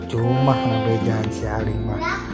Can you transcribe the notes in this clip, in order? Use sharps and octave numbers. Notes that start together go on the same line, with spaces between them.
C4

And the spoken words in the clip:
cuma nabegaan si Aling mah